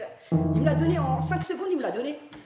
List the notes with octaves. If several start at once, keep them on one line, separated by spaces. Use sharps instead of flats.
F2 D#3 E3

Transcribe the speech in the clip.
euh, Il me l'a donné en 5 secondes, il me l'a donné.